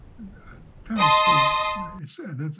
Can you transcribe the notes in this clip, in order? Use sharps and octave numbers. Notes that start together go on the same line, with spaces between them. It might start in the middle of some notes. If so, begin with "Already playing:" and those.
D#5 A5 C6 D#6